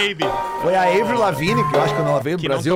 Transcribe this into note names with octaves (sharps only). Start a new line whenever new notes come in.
G3 A#5
D3 C6
G#3 E5